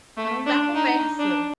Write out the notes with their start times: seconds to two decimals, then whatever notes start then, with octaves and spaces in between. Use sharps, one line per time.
0.17 A3
0.46 D4
0.75 D#4
1.19 D4